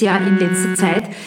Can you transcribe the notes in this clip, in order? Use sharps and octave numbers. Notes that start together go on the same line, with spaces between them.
G3
F#3
F#3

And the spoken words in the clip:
ja in letzter Zeit